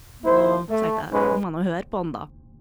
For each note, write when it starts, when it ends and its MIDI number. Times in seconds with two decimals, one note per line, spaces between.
0.25 0.58 39
0.25 0.58 64
0.25 0.58 72
0.69 0.99 57
1.11 1.35 35
1.11 1.35 44
1.11 1.35 56
1.11 1.35 61
1.11 1.35 71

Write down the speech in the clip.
Og så tenkte jeg, må man jo høre på han da.